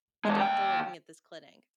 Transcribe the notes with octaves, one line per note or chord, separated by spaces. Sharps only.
E3 G#3
D#2 G5